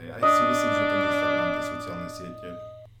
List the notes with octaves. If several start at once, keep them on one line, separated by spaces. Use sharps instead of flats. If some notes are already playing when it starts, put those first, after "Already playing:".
D4 D#5 D6